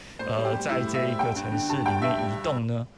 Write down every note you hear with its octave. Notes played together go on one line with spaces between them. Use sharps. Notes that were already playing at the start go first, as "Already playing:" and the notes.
A2 C5
G3
G4
G3
A2 E4
A2
E5
G3
G3 G5
G2
D3
G2 A5
G3 G5
G2 E5
G3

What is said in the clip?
呃在这一个城市里面移动呢？